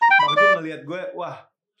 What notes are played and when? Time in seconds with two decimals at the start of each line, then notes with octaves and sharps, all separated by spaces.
0.02 A#5
0.11 G5
0.19 B5
0.28 D6
0.37 D5